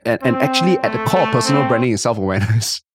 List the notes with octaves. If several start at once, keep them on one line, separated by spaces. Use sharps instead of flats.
C4
A3
A3
C4